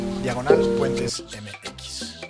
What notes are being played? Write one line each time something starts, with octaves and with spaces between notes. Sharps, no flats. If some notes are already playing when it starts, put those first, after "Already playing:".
Already playing: A#2 G3
A#2 G3 A#4